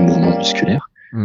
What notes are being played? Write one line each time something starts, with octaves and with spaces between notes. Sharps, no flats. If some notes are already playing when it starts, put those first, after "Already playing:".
Already playing: G3 A#3 C#4
G3 A#3 C#4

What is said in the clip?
mouvement musculaire, mm.